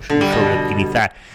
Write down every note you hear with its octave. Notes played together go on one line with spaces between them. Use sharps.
D3
G3
B2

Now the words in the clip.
sobreoptimizar